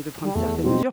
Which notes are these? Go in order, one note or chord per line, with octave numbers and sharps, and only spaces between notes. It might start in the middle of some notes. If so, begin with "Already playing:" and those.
G3
E2 A3
B2 G3 C4 D#4